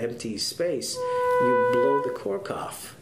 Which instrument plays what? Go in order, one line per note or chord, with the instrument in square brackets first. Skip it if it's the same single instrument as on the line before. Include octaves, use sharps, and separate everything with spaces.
[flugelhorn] B4